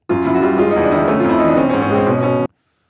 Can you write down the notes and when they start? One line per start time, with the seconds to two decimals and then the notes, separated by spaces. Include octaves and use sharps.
0.09 F#2 F4
0.25 F#2 E4
0.34 F#4
0.42 G3 F4
0.58 G#3 F4
0.70 D#4
0.76 E2
0.84 D4
0.92 D#3 D#4 E4
1.08 A3 C#4
1.20 F2 F4
1.30 E4
1.38 E3 D#4
1.48 D4
1.57 C4 C#4
1.70 G#2 C#4
1.82 C#4
1.90 G#3 C4
2.07 B2 C#4
2.23 B2 C#4